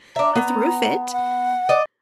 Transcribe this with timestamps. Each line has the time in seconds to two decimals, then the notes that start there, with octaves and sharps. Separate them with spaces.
0.16 D4 E5 A#5
0.35 B3
1.12 F#5
1.69 D5 D#5